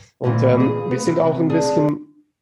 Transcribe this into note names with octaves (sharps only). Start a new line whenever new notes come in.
D2 A#2 E3
G#4
B3
C3
D4 G#4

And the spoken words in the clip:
Und ähm, wir sind auch ein bisschen